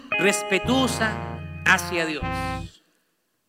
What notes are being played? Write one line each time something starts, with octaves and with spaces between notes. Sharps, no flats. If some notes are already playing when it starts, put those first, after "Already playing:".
G#4 D#5
F2 A#2 D3 E3
F3
A#1 F#2 E3 C4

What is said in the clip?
respetuosa hacia Dios.